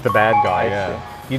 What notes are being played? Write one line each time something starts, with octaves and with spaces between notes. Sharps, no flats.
C#6
G5
G#5
F#5